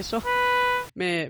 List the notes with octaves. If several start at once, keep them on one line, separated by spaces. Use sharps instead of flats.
B4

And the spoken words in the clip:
eso me,